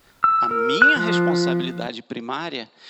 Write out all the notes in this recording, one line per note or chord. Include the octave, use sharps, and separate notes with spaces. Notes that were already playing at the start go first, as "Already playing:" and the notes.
E6
A#4
F#6
F3